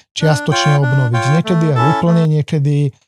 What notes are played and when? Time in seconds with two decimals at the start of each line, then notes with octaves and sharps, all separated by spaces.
0.21 D4
0.51 F4 C#5 G5
0.82 D4
1.13 F4 C#5 G5
1.45 A3
1.75 C#4 E4 A4
2.07 A3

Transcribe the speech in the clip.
čiastočne obnoviť. Niekedy aj úplne, niekedy